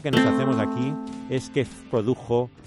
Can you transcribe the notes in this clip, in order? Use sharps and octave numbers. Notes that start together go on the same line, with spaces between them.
A3 C4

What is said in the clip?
que nos hacemos aquí es qué produjo